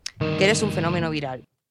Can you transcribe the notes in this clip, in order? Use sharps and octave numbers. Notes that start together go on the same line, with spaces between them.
D2 G2 D#3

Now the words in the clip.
que eres un fenómeno viral.